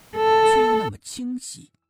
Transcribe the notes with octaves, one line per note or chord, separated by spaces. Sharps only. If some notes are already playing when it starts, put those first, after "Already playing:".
A4